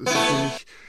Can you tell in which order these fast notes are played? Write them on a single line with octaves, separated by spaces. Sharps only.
B3 E4 A3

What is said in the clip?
Es ist nämlich